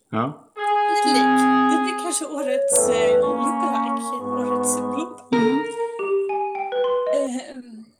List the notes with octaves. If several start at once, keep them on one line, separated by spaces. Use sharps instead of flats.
G#4
C4
C#5
E2 G2 A3 B4
A#3 C#4 C#6
G#2 B3
A#4
G4
G#5
G5
B4
C6
D#5